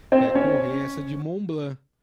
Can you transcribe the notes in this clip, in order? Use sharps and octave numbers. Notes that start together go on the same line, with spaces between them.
C4 C5
C#4 C#5